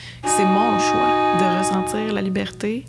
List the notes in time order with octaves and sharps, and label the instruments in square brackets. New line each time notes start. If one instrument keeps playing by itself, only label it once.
[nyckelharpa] D#4 F#4 [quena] G#5